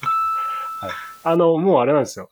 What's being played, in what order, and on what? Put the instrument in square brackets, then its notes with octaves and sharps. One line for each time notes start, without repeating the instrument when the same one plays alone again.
[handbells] E6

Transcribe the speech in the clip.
はい。あの、もうあれなんですよ。